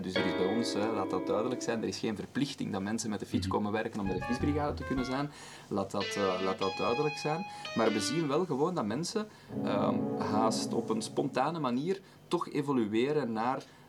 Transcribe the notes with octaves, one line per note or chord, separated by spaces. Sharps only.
C#4 D#4 E4 G4 A#4 C#5
C3 G3 G#5
E2 C#5 D5 G#5
F2 G4
E2
C5
C4 F4 F5 C#6
A3
G#5
D#5
D4
B2 D3 G#3 A3 B3 C#4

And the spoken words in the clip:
Dus er is bij ons, hè, laat dat duidelijk zijn, er is geen verplichting dat mensen met de fiets mhm. komen werken om bij de fietsbrigade te kunnen zijn. Laat dat, uh, laat dat duidelijk zijn. Maar we zien wel gewoon dat mensen uh, haast op een spontane manier toch evolueren naar